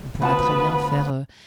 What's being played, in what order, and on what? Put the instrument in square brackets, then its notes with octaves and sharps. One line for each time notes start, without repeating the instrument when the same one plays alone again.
[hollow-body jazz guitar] D2 F#5 A5 [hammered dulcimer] F3 B3 [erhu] B4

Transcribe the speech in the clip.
On pourrait très bien faire euh,